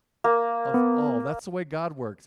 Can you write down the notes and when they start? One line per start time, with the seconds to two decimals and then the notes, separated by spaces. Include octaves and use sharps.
0.24 A#3
0.74 B3